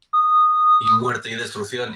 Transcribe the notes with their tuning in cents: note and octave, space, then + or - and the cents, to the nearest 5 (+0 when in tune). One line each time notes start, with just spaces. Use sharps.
D#6 -10